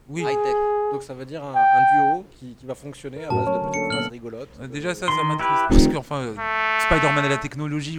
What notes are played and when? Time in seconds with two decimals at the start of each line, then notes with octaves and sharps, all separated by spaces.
0.20 G#4
1.55 G5
3.16 A#4
3.30 F#2 A2 C#4 F#4 A#4 A5
3.47 F#3 A3 C#4 C#5
3.62 D3
3.74 A#3 D4 A4 C#7
3.90 A#2 A#3 B3 F6 F#7
5.08 D#3 C6
5.39 E4 G4 B4
5.70 F1 D#3
6.38 A3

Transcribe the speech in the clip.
Oui. high-tech. Donc ça veut dire un, un duo qui, qui va fonctionner à base de petites phrases rigolotes. Déjà, Euh, ça, ça m'attriste parce que, enfin, euh, Spider-Man et la technologie,